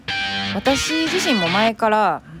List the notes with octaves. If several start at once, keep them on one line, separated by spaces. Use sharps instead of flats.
G2 G5
D#4 A#4
B4
D2 A2
B4
C3 D#4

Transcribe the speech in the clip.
私自身も前から